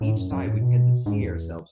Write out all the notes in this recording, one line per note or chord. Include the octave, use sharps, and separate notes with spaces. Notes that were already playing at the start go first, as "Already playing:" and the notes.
A2
F#2
F#2
A2
B2
G#2
E2